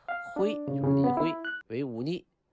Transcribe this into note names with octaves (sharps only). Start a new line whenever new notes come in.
F5
D4
C#3
C#3
B3
E4
F#6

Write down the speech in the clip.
徽，就是李辉为忤逆，